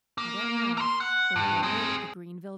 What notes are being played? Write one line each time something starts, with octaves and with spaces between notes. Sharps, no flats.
A#3
A#5 C6
F#5
G2
C4 G#4